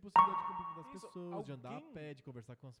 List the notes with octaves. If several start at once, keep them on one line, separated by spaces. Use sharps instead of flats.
A#5 C#6